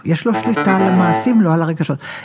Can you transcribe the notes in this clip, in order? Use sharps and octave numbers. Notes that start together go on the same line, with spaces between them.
A2
A2
D3
C3
A2
B2
A2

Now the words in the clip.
יש לו שליטה על המעשים, לא על הרגשות.